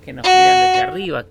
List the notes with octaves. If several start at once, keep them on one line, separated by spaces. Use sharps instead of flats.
F#4